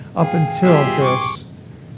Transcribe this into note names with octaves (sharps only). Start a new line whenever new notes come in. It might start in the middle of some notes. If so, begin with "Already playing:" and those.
G#4 F5 G5
B2 G3 F4 G4 G#4 E5 C6
C#6 D6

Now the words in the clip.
up until this,